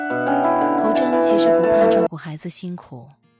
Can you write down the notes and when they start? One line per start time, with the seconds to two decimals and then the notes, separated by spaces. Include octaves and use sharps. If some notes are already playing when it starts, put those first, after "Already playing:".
Already playing: D4 E5 F#5
0.10 B2
0.26 C#4 G5
0.44 E4
0.61 D3
0.78 E4
0.95 E3 A5
1.13 E3
1.29 E3
1.46 E3
1.63 A3 A5
1.81 A3